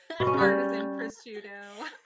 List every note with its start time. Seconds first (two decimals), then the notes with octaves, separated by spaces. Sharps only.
0.20 B2
0.27 C#4
0.34 C#3
0.40 G3